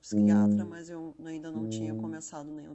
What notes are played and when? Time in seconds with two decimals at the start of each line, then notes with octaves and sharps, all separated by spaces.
0.12 G#2
1.55 A2